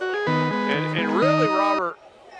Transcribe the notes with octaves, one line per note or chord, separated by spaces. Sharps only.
F#4
G#4
D#3 B3 B4
G#3 B3
D#3
G#3 B3
D#3 D#4 D#5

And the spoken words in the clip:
And, and really, Robert,